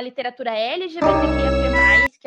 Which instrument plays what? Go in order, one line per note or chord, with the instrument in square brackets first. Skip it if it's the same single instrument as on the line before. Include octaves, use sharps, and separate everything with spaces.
[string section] C2 C#5 E6 [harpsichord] D4 D#4 G4
[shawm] B5